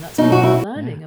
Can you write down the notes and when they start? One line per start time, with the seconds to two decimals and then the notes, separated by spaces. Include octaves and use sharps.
0.18 B2 F#3 D#4
0.32 F#4
0.43 E4